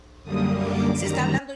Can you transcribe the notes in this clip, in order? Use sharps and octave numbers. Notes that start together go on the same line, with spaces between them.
F#2 D3 G3 A#3 D#6
D6
F#2 D#3 G3 A#5